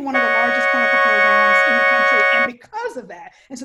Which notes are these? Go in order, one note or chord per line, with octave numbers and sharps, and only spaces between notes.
C#5 D#5 F#5 C#6